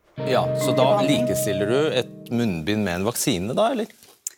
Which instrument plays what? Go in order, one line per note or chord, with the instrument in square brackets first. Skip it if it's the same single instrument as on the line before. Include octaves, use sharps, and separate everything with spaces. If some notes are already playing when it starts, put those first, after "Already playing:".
[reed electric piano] C3 A#4 [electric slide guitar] D#3 G3 A3 [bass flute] D#5
[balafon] C#4 D4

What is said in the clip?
Ja, Så da likestiller du et munnbind med en vaksine, da, eller?